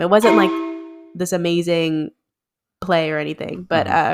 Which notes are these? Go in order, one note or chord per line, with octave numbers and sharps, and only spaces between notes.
E4 G4 E5 A#5 C6